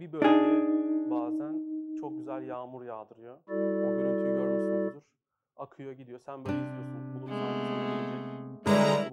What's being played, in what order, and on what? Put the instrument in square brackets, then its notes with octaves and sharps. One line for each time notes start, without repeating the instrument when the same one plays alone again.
[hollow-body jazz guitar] D4 G#4 [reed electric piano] D#4
[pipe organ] G3 E4 F#4 A4 D5
[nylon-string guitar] C3 D4
[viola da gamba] G#3 A3 B3
[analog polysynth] D3 G#3 A#5 [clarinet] G3 [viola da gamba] E4 [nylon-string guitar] A#4 B4 C#5